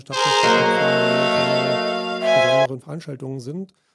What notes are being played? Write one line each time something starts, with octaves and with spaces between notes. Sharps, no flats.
G#4 A#4 C5
F#3 A#3 D#5
A3 F5
C5 E5 G#5